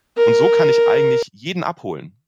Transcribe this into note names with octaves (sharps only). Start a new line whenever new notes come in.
A#4